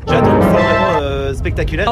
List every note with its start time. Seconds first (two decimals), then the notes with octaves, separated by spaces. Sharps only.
0.07 B2 D#3 C4 D4 A4
0.20 G2 B2 F#3 G#3 D#4
0.36 E3 F3 G3 C#4
0.54 C5 E5 A5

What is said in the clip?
J'attends une fin vraiment euh, spectaculaire.